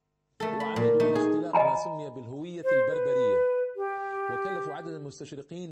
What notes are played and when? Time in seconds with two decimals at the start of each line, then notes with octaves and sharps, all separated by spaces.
0.40 A3 A4
0.60 B5
0.76 A#2
1.00 A3 D#4
1.15 G#4
1.53 D#5 G#5 A#5 B5
2.64 C5
2.90 B4
3.76 G4